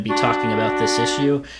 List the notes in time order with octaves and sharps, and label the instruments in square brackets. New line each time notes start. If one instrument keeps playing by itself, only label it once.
[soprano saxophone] D4 [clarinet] F#4